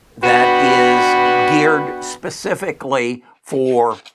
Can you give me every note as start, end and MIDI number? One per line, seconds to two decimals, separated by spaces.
0.24 2.14 59
0.24 2.14 62
0.24 2.14 66
0.24 2.14 71
0.24 2.14 79
0.24 2.14 83